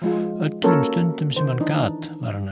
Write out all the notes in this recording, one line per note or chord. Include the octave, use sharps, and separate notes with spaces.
F3 G#3 F4
A#3 C#4 F#4 A4 A#4 C#5
D#3 C5
E3 D4 D#4